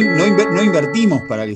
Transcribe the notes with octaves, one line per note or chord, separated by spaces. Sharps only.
C#4 A4 B6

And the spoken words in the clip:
no, invertimos para que